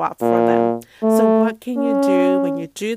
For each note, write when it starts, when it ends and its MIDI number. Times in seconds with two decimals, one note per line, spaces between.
0.21 0.74 46
1.03 1.48 57
1.77 2.62 61